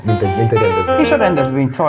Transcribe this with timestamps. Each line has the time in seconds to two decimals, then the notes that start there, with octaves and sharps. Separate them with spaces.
0.08 F4
0.24 G4
0.56 A4
0.64 A#4
0.70 A4
0.88 C4
1.03 A#3
1.20 C4
1.36 C4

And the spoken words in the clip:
mint egy, mint egy rendezvény. És a rendezvény